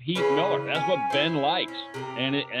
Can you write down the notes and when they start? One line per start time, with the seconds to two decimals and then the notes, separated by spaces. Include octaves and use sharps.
0.15 C#3 E3 C#4 B4
0.75 C#4 G#5
1.10 E4 C5
1.68 C#4
1.94 C3 G#4 A#4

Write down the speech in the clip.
Heath Miller. That's what Ben likes, and, it, and